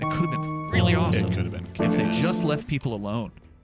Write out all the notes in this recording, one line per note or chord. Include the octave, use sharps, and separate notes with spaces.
D#3 C#6
F#2 A2 F3
E3 F3 A3 D4